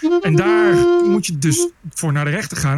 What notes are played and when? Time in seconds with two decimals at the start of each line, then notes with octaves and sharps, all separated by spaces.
0.02 D#4
0.09 F4
0.20 G4
0.32 F4
0.43 F4
1.45 D#4
1.56 F4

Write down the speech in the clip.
En daar moet je dus voor naar de rechter gaan.